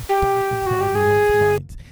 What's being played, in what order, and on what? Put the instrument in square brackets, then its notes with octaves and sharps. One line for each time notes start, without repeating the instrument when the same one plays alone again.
[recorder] G4
F#4
G4
G#4